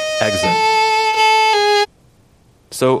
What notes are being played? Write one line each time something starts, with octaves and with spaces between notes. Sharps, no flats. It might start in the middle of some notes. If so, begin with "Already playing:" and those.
Already playing: D#5
A4
A4
G#4